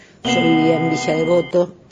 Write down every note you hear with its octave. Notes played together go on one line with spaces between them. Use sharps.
C2 A#3 B3 F#5 C7 E7 F#7 G7